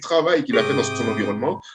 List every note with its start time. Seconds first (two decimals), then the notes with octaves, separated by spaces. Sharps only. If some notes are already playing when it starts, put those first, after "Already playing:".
0.53 G#2 C3 G#4 G5 D6 D#6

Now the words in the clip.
travail qu'il a fait dans son environnement